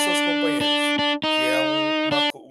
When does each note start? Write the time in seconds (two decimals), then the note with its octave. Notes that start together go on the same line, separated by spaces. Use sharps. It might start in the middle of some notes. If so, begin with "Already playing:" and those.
Already playing: D4
0.61 D4
0.99 D4
1.24 D#4
2.12 D4